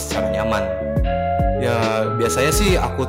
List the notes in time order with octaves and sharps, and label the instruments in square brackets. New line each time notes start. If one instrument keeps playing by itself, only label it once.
[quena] C#5 [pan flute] E5
[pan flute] C#5 [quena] F5
[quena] G#4
[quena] G#4 [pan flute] E6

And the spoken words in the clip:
secara nyaman ya biasanya sih aku